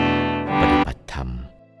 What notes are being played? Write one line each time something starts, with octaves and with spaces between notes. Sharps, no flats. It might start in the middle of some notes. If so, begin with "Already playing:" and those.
Already playing: E2 B2 A3 D4
D3 G3 B3